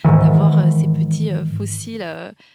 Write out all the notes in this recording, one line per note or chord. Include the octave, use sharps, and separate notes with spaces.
G#2 C3 D#3 E3